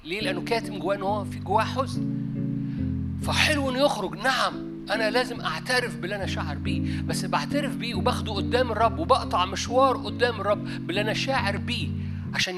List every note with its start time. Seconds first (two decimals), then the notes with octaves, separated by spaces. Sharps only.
0.21 C#3 F#3 A3 D4
0.63 C#3 F#3 A3 D4
1.07 G2 D3 G3 B3
1.49 G2 D3 G3 B3
1.92 C3 D#3 F#3 A3 C#4
2.35 C3 D#3 F#3 A3 C#4
2.78 F2 C3 E3 G#3 C4
3.22 F2 C3 E3 G#3 C4
3.64 D#3 F#3 A3
4.07 D#3 F#3 A3
4.49 D#3 G#3 C4 E4
4.94 D#3 G#3 C4 E4
5.36 C#3 F3 A#3
5.78 C#3 F3 A#3
6.22 F2 D3 G3 C4 D#4
6.65 F2 D3 G3 C4 D#4
7.08 D3 F#3 A#3 C#4
7.51 D3 F#3 A#3 C#4
7.94 F2 D3 G3 A#3 D4
8.37 F2 D3 G3 A#3 D4
8.80 E2 B2 G3 C4
9.23 E2 B2 G3 C4
9.66 G2 E3 A3 C#4
10.09 G2 E3 A3 C#4
10.52 C3 F3 A#3 C#4 E4
10.94 C3 F3 A#3 C#4 E4
11.38 F#2 D3 G3 A#3
11.81 F#2 D3 G3 A#3
12.24 C3 F3 G#3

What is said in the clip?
ليه؟ لأنه كاتم جواه إن هو في جواه حزن. فحلو إنه يخرج. نعم أنا لازم أعترف باللي أنا شاعر بيه. بس بعترف بيه وباخده قدام الرب وبقطع مشوار قدام الرب باللي أنا شاعر بيه عشان